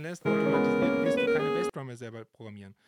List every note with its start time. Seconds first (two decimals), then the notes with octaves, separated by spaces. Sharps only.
0.25 E3 G#3 A#4
0.46 C#4
0.53 G#3 B3
0.81 A#3 C#4
1.06 C#5
1.17 B4
1.27 A#4
1.39 G#4